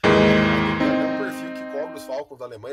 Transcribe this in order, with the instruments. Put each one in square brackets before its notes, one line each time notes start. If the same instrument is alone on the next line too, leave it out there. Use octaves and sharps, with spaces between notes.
[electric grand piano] D#2 G#2 D#3 E3 G#3 A#3
C4 D#4